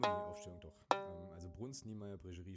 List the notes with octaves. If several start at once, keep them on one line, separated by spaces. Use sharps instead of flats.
G#3
G3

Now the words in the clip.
wir die Aufstellung doch. Ähm, also Bruns, Niemeyer, Bregerie,